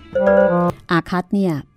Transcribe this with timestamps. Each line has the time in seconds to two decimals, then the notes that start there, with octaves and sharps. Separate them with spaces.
0.15 G3 C5
0.27 B4 D5
0.37 C5
0.49 F3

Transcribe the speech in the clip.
อาคัตเนี่ย